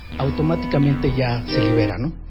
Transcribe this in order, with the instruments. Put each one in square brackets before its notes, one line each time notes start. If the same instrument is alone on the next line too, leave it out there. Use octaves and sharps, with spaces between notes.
[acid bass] D#2 [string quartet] B3
[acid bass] F2
[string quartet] D#3 C4 A#4 [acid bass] G4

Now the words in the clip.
automáticamente ya se libera, ¿no?